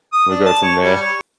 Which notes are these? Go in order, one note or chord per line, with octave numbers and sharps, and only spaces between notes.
D#6
D4
A5
C#5
G3
C#5